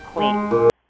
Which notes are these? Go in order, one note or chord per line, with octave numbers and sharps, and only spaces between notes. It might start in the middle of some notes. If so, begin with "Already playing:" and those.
Already playing: G5
G#3
A#2